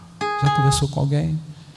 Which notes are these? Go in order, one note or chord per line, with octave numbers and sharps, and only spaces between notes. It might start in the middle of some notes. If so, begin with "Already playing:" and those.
G#4
G#4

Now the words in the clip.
Já conversou com alguém?